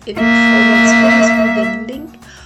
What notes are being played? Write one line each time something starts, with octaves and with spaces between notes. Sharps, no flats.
A#3 E5